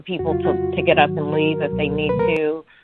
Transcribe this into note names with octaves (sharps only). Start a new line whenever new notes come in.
F2 C#3 F#3 F#4
F4
F#4
G#2 D#3 F#3
A#4
C#2 B2 F#3
B4
A#4